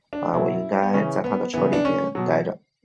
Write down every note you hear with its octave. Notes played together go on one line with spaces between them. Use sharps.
D4
B2 F#3 E4
B3
C#3 E3 C#4
B3
C#3 E3 B3
D4
C#4
B2 F#3